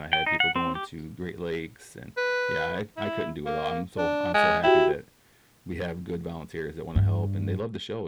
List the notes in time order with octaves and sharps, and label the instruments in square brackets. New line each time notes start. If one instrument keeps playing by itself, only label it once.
[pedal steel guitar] G5
D#4
F#5
C4
G4
[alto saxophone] B4
E4
A#3
D4
G#3
[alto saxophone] E4 [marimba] F#4 G4 G5
[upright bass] G2